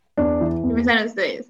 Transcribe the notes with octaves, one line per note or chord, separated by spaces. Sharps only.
E2 D4
E3
E2